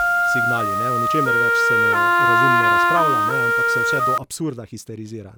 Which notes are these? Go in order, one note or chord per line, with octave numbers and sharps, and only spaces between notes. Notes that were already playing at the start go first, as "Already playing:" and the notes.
Already playing: F5
D#5
A#4
F4
F4
D#4
A#4
D#5